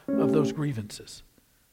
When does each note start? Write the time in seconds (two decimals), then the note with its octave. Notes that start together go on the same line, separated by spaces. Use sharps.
0.08 C#4
0.13 A3
0.18 G4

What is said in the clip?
of those grievances.